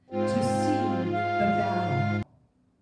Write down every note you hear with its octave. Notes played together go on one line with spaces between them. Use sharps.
G#2 C4 F4
F5